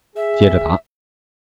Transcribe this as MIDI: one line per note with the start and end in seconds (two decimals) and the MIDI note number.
0.16 0.68 68
0.16 0.76 76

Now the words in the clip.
接着打，